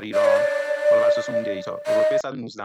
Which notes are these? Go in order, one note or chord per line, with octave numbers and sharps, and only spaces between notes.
D5
C#5
D5
D#5